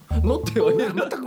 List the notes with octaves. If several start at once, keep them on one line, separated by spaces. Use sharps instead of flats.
D#2
A4
A2
A4